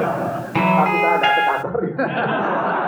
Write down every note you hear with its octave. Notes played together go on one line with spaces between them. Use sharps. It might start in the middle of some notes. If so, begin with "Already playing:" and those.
E3 F#3 E4
G#4
F5 G#5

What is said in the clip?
Tapi saya tidak sekasar.